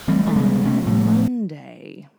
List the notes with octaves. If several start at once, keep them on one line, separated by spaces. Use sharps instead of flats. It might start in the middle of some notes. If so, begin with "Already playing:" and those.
E3 G3 A3 C4
G#3 A3
C3 G3 G#3 B3
C3 A3 B3 C#4
A2 F3 A3